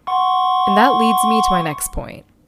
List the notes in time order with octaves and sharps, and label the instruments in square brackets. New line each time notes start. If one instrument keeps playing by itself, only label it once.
[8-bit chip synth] F#5 C6 C#6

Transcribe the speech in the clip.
And that leads me to my next point.